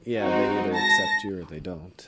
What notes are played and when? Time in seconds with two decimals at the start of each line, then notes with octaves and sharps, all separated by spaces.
0.20 G#3 C4 D#4 F#4
0.74 A5 A#6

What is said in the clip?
yeah, they either accept you or they don't.